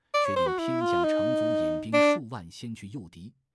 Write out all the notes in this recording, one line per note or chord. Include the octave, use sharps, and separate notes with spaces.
D5
C#5
C5
F#4
E4
F4
D#4
D4